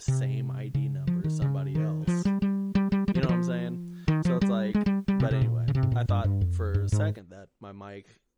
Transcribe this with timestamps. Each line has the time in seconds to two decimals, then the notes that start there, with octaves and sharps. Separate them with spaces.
0.08 C3
0.74 C#3
1.07 F3
1.24 D#3
1.42 C#3
1.75 D#3
2.07 F3
2.25 G3
2.42 G3
2.75 G3
2.92 G3
3.08 G3
3.15 F3
3.23 D#3
3.29 F3
4.08 D#3
4.25 F3
4.41 G3
4.74 G#3
4.86 G3
5.08 G3
5.20 C3
5.31 C3
5.41 A#2
5.68 C#3
5.75 C3
5.83 G#2
5.92 A#2
6.09 G2
6.24 G2
6.41 F2
6.74 G2
6.92 G#2